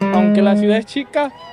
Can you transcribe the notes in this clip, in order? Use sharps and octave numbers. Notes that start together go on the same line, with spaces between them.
G3
G#3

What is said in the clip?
aunque la ciudad es chica,